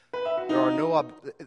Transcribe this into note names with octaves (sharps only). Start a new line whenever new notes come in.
B4
E5
F#4
D#4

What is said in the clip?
There are no,